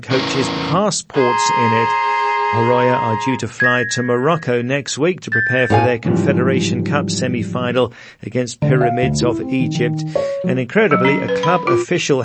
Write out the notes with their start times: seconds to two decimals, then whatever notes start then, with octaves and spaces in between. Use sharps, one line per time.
0.11 E2 C#4 E4 A#4 B4
1.14 G#4 C5 A#5
3.60 G#6 A#6
5.32 G6 A6
5.70 A2 F5 G#5
6.05 G#2 C#3 E3 F3 G3
8.62 D3
8.81 F5
9.02 D2
9.21 E4
9.42 C4
9.60 D#3
9.75 D#3
10.15 C#5
10.44 F#3
10.91 F#3
11.05 C#4
11.28 B4
11.43 B5
11.67 F4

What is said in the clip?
coaches' passports in it. Horoya are due to fly to Morocco next week to prepare for their Confederation Cup semi-final against Pyramids of Egypt. And incredibly, a club official